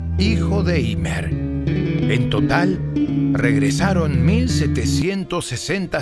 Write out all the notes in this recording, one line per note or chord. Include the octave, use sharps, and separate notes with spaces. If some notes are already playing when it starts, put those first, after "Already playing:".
Already playing: E2
F#3
C#3 E3
F#2
D2
C#3
D3 E3
F#3
E3
D3 B3
C#3 D4
D4
D2
D4
D3 C#4
D3 C#4
E2 F#3
E2 E3
E2 D3
D3 C#4